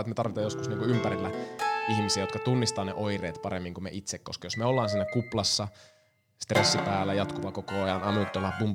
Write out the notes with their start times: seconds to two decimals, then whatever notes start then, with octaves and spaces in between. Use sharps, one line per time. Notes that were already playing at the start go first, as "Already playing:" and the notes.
0.24 E1
0.40 C3 E3
0.93 A3 C5 C#6
1.33 B2
1.59 A4 G#5
4.53 B6
4.83 D#5
5.08 C7
6.55 D3 F3 F4 C5 F5 F#5 G#5 A5
6.78 C#4
7.68 A5 A#5 C6 F6 F#6
7.87 F#4 D#5 F#5
8.05 A#4 C#5 D5 G#5
8.19 C#5 D#5 E5 G5 C6
8.35 C#5 G5 G#5 C#6 F6
8.50 F5 F#5 C6 F6 F#6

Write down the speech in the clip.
että me tarvitaan joskus niin kuin ympärillä ihmisiä, jotka tunnistaa ne oireet paremmin kuin me itse, koska jos me ollaan siinä kuplassa, stressi päällä, jatkuva koko ajan, amygdala bum